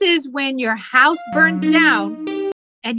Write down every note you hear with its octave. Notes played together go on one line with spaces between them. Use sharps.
F5
F#3
D#4
G4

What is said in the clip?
is when your house burns down and